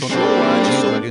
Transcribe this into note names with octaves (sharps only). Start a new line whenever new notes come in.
G#2 D3 G3 A#3 C4 D4 D5